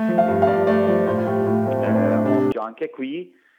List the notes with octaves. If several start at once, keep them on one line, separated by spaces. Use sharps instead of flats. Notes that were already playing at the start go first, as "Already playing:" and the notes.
Already playing: A3
F3
F5
G2
F5
G2 D5
A3 D5
F3 D5
A2 C5
F4
A3 G4
A2 F4
A3 C4
A2 C4
D4
A3
C3 D4